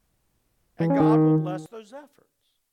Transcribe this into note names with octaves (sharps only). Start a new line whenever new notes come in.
E3
C#4
D#3